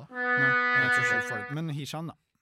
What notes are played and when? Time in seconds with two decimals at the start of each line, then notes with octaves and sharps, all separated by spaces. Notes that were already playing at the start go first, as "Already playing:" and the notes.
0.12 B3